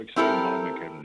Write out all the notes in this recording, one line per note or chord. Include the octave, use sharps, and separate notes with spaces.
C4 E4 G4 A4 A#4